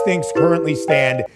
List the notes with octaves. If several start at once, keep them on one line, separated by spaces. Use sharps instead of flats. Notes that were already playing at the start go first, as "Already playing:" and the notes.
Already playing: A#4 C#5 F5 A5
E4 G4 B4
C5 D#5 G5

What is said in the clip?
things currently stand